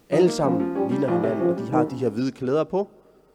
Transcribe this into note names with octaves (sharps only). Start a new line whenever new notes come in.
F3 D#4
A#3
C#3 F3
F3
G3 C#4
G3
C2 F3
C3
F3 C#4
G3
F2 D#3
C#3